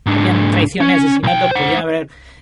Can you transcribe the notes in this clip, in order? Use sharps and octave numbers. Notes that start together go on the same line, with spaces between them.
G#2 D4
C#4
B1 G5
C5 F#5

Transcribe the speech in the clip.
Habían traiciones, asesinatos, podían haber